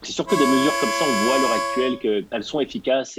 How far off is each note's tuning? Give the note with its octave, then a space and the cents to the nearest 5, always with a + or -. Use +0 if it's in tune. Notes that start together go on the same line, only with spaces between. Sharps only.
E4 +40 C#5 +0